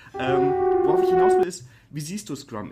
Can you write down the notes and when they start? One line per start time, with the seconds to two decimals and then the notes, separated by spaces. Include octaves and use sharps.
0.14 G4
0.23 F#4
0.47 G4
0.52 F#4
0.70 F4
0.80 F#4
1.09 F#4